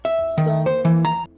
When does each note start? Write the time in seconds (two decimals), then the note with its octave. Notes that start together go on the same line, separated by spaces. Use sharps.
0.05 E5
0.38 D#3
0.66 C5
0.85 E3
1.05 A#5